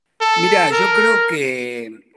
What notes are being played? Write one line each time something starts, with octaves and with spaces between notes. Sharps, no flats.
A4
A#4